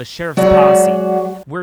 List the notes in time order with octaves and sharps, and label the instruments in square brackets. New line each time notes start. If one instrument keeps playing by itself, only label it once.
[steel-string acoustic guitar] F#3 G#3 F#4 D5